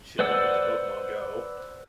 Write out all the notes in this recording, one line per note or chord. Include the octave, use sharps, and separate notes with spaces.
B4 C5 D5 F#5 E6